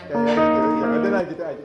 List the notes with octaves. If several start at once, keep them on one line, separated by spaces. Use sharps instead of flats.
A#3
D#4
D#4
A#3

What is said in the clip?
kayak itu ya. Udahlah gitu aja.